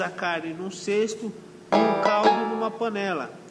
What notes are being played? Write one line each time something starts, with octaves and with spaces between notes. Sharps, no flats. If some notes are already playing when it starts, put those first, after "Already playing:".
E3 G3 G#4
G#3 B5
A#3 F#4 A4 G#5